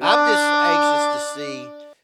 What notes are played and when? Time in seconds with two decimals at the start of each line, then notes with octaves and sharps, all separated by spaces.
0.03 D4 D5